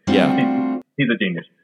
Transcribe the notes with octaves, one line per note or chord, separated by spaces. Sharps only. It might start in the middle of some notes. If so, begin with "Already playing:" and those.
G3 A3 C4 D4 F4 F#4